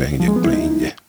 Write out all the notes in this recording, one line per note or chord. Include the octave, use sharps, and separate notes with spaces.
F3
G#3
B3
E4
D#4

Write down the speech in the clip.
je niekde úplne inde.